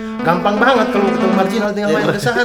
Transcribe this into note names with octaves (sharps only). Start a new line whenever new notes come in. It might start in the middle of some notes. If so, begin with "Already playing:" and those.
Already playing: A3
B3
C4
B3
A3
B3
A3
G3